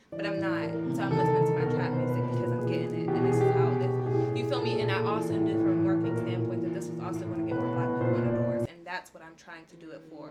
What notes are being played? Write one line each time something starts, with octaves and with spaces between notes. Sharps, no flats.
E3 D5
A2
E3 A#4
C3
D#3 A4
D#3
B2 A#4
B4
B2
C5
A#2 B4
A#2
E3 G#4
E3
B2 G4
G#4
B2
G4
B2
B2
G4
A2 G#4
A2
A#2 A4
G#4
A#2 A4
E3
A2
E3
A2
A#2 A#4
A#2 A#4
E3
E3
A2
A2
B2 B4
B2
A#2 C5
A#2 D5
A#2